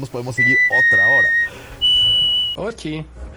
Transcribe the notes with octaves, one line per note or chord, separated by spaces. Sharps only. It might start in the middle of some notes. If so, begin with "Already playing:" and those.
B6
A#6
F#7